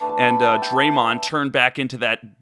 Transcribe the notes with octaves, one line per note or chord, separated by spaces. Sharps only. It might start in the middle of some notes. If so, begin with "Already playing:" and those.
Already playing: A3 D4 A4 B4
A5
B5
A5
E5
G5
A5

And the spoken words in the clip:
and uh, Draymond turn back into that